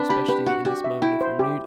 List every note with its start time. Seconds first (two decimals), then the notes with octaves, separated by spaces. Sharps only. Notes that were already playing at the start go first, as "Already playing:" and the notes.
Already playing: C4 D4 B4
0.10 G4 B5
0.28 G4 B4
0.46 F#4 F#5
0.65 F#4 G4
0.84 E5
1.02 E4 G5
1.21 C5
1.39 G4